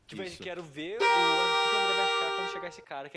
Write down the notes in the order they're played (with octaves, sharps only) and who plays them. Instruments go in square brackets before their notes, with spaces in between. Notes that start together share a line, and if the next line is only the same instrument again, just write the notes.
[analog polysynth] G4 [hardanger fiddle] A#4